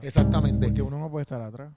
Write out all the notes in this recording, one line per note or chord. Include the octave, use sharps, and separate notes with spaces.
C2 G#2 G3